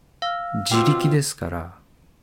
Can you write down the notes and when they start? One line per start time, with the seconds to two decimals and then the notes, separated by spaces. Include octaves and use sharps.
0.22 F5 E6 F6
0.71 B2 C4 F4 G5 D6 E6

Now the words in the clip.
自力ですから